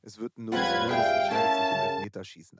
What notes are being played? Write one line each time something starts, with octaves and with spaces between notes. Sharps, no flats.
F2 C#3 G3 C4 F4 B4 F#5 G#6
D2 G#4 E5 F5 G5
C#4 E4 A#4 F5 A5
F#2 C#3